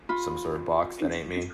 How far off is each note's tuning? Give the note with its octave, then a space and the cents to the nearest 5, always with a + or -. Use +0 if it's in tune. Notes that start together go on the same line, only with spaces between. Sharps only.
F4 +20 B5 +0